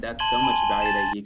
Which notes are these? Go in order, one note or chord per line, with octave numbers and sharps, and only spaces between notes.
A5 C6 G#6 D#7 F#7 G7
G#5 B5
A6 E7